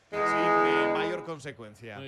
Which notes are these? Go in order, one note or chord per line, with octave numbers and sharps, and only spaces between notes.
E2 G#3